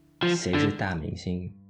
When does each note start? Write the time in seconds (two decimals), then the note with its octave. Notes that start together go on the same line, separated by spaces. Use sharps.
0.23 F3
0.55 D3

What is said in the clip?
谁是大明星？